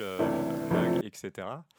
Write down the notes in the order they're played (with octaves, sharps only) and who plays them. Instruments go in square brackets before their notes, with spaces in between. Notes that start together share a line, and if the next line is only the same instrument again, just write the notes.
[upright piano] C#2 C3 E3 A3 D4
[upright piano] C#2 C3 E3 A3 D4 [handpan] F3